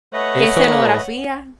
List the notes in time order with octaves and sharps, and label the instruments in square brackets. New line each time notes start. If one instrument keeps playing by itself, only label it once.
[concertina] A3 B4 D#5 [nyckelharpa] C#5 F#5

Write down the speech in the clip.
¿Qué Eso- escenografía?